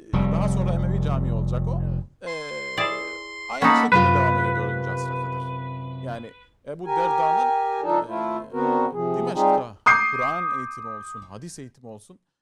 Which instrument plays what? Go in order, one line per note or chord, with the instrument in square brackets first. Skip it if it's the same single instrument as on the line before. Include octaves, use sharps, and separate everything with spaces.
[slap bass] F1 G3
[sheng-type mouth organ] C6
[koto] E4 G#4 D5
[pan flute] A#3 [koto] C#4 D#4 [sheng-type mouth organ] A4 F#5 B5
[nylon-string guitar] F#2 C3 F4 [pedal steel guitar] B4
[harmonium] G4 A#4 G#5
F3 D4 D#4 A4
A3 E4 F4
D3 B3 C4 F#4 A#4
C3 F3 G#4
G3 C4 D#4 F4 G4 G#4
[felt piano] D6 D#6 G6 C7